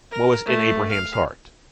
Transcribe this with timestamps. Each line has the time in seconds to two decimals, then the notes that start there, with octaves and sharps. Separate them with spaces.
0.12 A#4
0.46 A3
0.91 F5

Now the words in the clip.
what was in Abraham's heart.